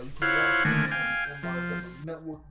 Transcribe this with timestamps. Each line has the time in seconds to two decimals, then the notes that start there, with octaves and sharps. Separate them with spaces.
0.22 E4 F4 C5 C#5 F5 F#5
0.65 D3 D#3 A3 A#3 G#5
0.91 F5 G5 G#5
1.43 F3